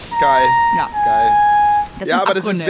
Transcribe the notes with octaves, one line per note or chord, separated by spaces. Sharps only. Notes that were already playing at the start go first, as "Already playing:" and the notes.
A#5
G#5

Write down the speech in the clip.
Geil. Ja. Geil. Das ja, aber das ist Abgründe.